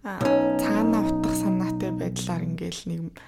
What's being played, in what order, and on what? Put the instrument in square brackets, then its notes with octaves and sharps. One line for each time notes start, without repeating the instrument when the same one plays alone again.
[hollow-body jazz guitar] B1 C#4 [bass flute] D#4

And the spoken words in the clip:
цаана утгах санаатай байдлаар ингээл нэг